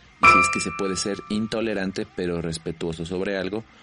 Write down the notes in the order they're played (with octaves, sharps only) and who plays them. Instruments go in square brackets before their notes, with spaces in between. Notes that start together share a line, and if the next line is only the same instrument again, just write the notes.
[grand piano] D6 E6 D7